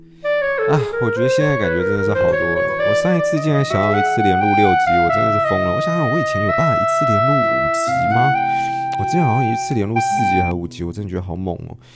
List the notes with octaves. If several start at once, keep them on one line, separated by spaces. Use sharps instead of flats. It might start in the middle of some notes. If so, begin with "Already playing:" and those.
D5
C#5
A4
G#4
A#4
C5
C#5
B4
A#4
A#4
C5
C#5
C#5
D5
D5
D5
D#5
D#5
E5
F#5
F#5
G5
F#5
F5
E5
D#5
E5
F5
F#5
G5
G5
G5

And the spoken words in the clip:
啊！我觉得现在感觉真的是好多了。我上一次竟然想要一次连录六集，我真的是疯了。我想想，我以前有办法一次连录五集吗？我之前好像一次连录四集还是五集，我真的觉得好猛哦。